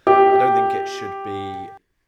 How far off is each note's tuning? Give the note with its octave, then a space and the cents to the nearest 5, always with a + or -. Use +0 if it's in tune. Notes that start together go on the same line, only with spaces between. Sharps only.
G4 +0 G5 +0